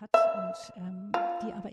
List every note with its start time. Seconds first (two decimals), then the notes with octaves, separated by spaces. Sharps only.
0.14 E5
1.14 F4